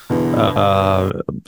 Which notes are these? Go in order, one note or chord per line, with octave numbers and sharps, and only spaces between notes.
E2 B2 D3